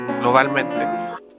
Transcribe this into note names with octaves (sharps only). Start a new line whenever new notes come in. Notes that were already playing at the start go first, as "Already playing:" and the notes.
Already playing: B2
D2 C#4
F3
C#3 D4
F3
D4
D2 F4
F3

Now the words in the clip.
globalmente.